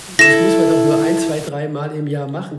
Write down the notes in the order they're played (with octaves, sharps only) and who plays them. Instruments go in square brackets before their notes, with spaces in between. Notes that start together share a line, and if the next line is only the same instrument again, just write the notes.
[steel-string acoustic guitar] E4 A4 [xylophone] A#6 E7